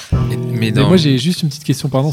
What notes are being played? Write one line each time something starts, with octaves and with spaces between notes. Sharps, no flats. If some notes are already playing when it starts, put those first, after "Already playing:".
B2 D#3 E3 A#3